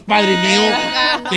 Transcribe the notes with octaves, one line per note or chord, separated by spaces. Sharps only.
D#4 F#6